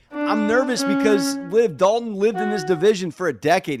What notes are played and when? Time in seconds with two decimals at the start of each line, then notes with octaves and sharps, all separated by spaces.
0.13 D4
0.76 C#4
2.35 F#4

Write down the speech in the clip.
I'm nervous because Liv Dalton lived in this division for a decade.